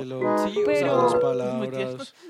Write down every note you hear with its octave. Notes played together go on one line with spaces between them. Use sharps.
G#3 D#4 F#4 G#4 B4 D#5
G#4
B2 A#3 F4 G#4 B4
B4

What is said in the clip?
pelo, sí, Pero- o las sea, palabras.